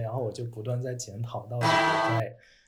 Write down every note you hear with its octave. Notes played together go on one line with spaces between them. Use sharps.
A2 D#3 E4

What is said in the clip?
然后我就不断在检讨，到底我在